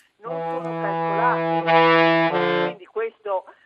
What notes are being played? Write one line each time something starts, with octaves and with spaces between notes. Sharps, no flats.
E3
E3
E3
D3 F3